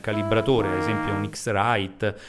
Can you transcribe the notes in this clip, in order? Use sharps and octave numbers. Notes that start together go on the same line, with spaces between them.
E4
D#3 A#3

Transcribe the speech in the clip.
calibratore, ad esempio un X-Rite